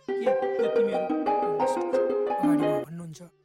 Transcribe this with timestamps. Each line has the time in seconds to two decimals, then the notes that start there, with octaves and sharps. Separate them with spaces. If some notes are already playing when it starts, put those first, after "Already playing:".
0.08 G4
0.26 C5 G5
0.42 G4
0.59 A#4 D#5
0.76 A#4
0.92 D#5 G5
1.09 D#4
1.26 G#4 D5 G#5
1.42 G#4
1.60 C5 G5 A#5
1.76 F4
1.93 G#4 C5
2.10 G#4
2.27 D5 G#5
2.43 D4
2.60 F4 G#4 D#5